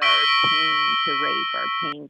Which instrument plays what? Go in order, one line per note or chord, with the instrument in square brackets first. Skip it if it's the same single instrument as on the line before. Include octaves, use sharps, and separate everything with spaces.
[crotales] C#6 E6 A#6 B6 D7 G7